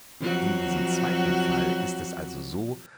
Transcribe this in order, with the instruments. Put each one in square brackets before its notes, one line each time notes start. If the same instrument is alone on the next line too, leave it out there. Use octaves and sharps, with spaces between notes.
[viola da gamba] F2 F#3 F#4